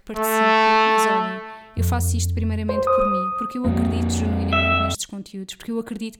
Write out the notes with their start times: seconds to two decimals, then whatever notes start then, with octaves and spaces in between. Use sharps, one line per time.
0.16 A3
1.77 F2
2.69 C5
2.87 D#6
3.65 F2 A#3
4.53 E5